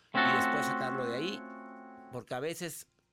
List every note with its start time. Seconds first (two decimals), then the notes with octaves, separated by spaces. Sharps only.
0.14 A3 C4 C#4 F4 F#4 A4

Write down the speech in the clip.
y después sacarlo de ahí, porque a veces